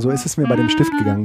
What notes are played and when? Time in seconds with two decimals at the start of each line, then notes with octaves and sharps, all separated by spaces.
0.07 B3
0.44 A#3
0.55 D#4
0.68 D#4
0.79 E4
0.91 D4
1.04 C#4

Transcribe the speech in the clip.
So ist es mir bei dem Stift gegangen.